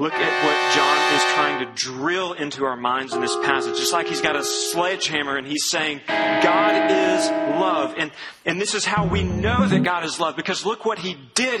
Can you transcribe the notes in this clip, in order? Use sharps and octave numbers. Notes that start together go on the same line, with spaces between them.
F#4 C5 D5 D#5 G5 A5
F4 G4 G#4
D#4 E4 G#4
G#1 E3
A#1 F2
D2 G#2
F2 A2
G2 G3
D3 F#3 G3 B3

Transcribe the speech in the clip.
Look at what John is trying to drill into our minds in this passage. Just like he's got a sledgehammer and he's saying, God is love. And, and this is how we know that God is love because look what he did.